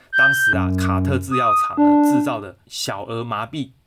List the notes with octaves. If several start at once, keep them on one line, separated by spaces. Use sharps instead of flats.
G6
F#2
D#6
D4